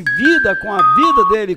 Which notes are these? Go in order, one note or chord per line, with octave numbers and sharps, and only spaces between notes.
G#6
G6
D#6
C#6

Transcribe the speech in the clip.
vida com a vida dele,